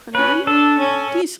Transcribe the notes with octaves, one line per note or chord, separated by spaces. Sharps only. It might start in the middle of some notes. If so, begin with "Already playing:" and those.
C#4 B4
D4 A4
C#4